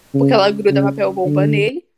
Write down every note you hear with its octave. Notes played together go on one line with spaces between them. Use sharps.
C#3
C#3
D3